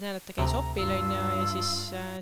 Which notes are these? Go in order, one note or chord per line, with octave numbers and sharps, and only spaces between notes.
D2 C3 A#5
G2 F4 E6